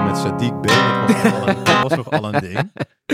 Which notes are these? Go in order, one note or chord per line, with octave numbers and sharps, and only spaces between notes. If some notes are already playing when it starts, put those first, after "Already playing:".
Already playing: C#3 F3 G#3
B2 G3 C4
B2 G#3 C4